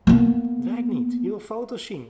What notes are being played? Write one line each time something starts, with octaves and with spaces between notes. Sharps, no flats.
A#3 B3